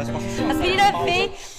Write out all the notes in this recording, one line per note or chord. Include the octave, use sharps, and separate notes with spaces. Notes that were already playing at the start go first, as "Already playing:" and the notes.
Already playing: A#2
G3
C4 D#4
D#2
D#2 G4
A#4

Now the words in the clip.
Assim, ó, As meninas vêm assim.